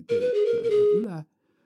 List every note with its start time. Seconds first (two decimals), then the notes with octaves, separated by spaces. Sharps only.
0.09 A#4
0.21 B4
0.34 G#4
0.46 A#4
0.64 A#4
0.70 G#4